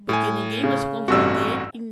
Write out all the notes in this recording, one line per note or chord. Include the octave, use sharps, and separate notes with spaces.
A2 G#5
C#3
A1 G2 C3 F#4 E6